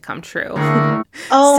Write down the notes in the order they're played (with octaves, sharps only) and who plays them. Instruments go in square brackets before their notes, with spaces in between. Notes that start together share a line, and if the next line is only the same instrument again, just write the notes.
[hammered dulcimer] A2 G#4 C#6 [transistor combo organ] D3 A#3